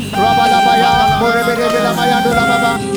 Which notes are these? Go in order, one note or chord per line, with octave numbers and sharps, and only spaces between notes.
G5
F5
D#5
G5
F5